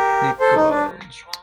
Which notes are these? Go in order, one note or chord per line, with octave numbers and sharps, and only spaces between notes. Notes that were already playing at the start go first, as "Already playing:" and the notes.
Already playing: G4 A#4
A4 C5
D#4
D4